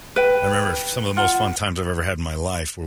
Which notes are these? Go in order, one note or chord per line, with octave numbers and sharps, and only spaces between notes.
B4 G5
F4 F#5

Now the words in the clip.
I remember some of the most fun times I've ever had in my life were